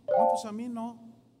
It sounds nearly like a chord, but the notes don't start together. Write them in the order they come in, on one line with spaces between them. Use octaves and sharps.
D5 C5 G5 F5 A5